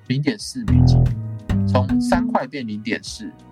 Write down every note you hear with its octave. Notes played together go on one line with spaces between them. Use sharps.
E1
A2
G2
B3
A3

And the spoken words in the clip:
零点四美金，从三块变零点四，